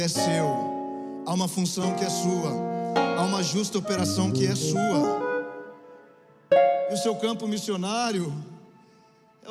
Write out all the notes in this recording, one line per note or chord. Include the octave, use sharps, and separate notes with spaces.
A3 C#4 F#4 D5 D#5 G#5
F3 A#3 G4
C4 C#4 A#4
D#5
G2
G#2
C3
D#3
F5
D4
G#4
B4
C#5 F5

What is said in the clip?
é seu, há uma função que é sua há uma justa operação que é sua. E o seu campo missionário é